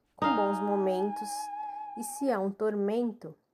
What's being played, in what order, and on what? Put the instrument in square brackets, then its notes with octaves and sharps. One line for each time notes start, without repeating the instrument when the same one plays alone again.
[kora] D#4 F5 [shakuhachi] G#5